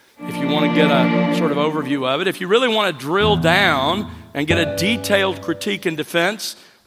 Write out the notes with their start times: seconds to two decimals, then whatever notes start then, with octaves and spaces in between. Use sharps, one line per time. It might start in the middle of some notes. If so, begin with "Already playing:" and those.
0.20 D#3 F3 A#3 D4
3.20 E2 A2
4.50 G2 C#4 B4 D5 E5 G#5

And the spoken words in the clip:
If you want to get a sort of overview of it, if you really want to drill down and get a detailed critique and defense,